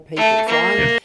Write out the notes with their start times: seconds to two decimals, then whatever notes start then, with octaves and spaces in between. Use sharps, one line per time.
0.17 A3
0.48 A#3